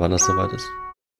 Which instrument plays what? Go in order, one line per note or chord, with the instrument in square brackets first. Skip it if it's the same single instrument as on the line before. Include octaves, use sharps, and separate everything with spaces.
[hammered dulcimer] F#4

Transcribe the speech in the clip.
wann das soweit ist.